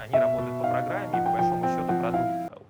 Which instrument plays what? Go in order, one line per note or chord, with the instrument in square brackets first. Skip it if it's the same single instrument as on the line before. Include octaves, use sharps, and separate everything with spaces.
[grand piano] B2 [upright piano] E5
[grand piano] B2
[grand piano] D#4 [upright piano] F5
[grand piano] D#4
[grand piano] F3 [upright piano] F#5
[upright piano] G5
[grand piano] F3 [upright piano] G5
[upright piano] G5
[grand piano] C4 [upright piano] G5
[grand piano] F3 [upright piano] F#5
[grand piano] E4 [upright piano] F5